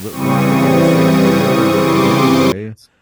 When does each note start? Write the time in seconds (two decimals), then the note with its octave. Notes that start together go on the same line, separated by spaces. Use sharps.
0.10 C#3 E3 G3 C4 C#6 D#6
1.78 C6 D6